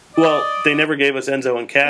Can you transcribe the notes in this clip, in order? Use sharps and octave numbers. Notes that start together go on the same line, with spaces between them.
D5 D#5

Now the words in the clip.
Well, they never gave us Enzo and Cass.